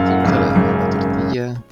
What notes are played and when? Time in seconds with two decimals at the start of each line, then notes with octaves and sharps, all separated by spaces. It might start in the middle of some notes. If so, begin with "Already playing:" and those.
Already playing: F#1 F#2 F5
0.08 F#5
0.24 G#1 F#2 C#3 F5
0.54 G#1 F#2 C#3